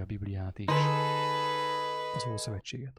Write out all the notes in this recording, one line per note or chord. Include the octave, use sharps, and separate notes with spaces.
D3 D#4 G#4 A4 B4